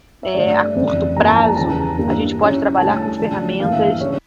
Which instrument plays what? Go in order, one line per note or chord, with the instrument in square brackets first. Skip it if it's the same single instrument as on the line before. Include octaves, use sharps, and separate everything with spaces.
[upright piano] E5
G2 D3 A3 D4 D5
F2 C#3 E3
G2 F3 A#3 E4 A#5
A#5
A5
E2 C#3 E3 A#5
G2 D3 G3 A#3 E4
D3 G3 C#4 E4
D3 A3 E4 A5
C#3 F3 A3 D4
G2 E3 A#3 E4 F5
E5
C#3 G3 D4 C#5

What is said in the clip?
é, a curto prazo, a gente pode trabalhar com ferramentas